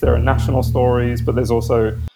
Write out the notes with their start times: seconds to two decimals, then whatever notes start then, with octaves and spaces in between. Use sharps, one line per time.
0.04 D#2 A#2 A3